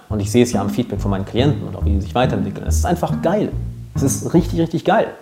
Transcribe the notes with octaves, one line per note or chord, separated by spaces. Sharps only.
G#2
G#3 C4
G#1
G#2 D#3
D#2
D#3 G#3 C4
D#2
D#3 A#3
A#1
G#2 D#3
G#1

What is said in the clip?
Und ich sehe es ja am Feedback von meinen Klienten und auch wie sie sich weiterentwickeln. Es ist einfach geil. Es ist richtig, richtig geil.